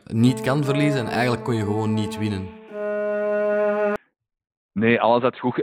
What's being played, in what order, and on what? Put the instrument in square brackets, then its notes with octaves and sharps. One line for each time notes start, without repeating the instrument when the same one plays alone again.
[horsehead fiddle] A3
G#3
A3
G#3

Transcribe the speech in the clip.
niet kan verliezen en eigenlijk kon je gewoon niet winnen. Nee, alles had goed.